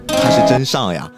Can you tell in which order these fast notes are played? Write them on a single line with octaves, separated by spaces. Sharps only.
D#4 C4 C#4 G#3 E3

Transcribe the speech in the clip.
他是真上呀。